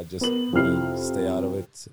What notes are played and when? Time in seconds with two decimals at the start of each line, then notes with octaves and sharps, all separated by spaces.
0.21 B3 A#4 F#7
0.53 F2 C3 E4 F6 C7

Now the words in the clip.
I just want to stay out of it.